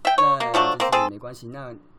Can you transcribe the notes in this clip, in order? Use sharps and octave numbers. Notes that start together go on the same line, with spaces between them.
E5 G5
C#5
A#3
F3 F#3 A3 D4
A#3 C4
C4 G#4 A4